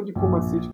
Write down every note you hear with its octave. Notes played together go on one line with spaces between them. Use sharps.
A#1